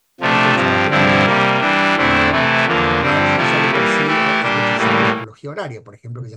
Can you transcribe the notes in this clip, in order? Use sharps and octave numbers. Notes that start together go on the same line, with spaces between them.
C3 F3 A3 D4
G2 F3 C4
G2 D3 F3 C4 E4
C3 G3 A#3
E3 G3 D4
E2 D3 A3 C4 E4
C3 E3 A3 E4
E2 D3 F3 A#3
G2 D3 G3 C4
C3 F3 A3 E4
E3 G3 A#3
E3 A3 E4 G4
A#2 G3 D4 G4
A2 E3 G3 A#3